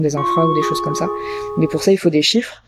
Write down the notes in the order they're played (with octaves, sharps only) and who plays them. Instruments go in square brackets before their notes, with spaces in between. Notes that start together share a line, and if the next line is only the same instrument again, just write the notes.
[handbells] F4 C#6
G#4
G#4